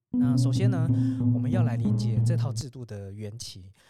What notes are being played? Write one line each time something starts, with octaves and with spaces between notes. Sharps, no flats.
B3
B2
C#4
A#2 C4
A#2 C4
A#2 B3
A#2 A#3
A#2 G#3
A#2